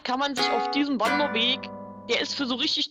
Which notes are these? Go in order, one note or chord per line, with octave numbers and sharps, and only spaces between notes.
B3 C#4 G#4
G#2 G3 B3 D5